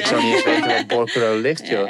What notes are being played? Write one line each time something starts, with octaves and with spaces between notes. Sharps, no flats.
C3
A#5
C5
D#4
F#5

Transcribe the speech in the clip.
ik zou niet eens weten waar Borculo ligt, Ja, joh.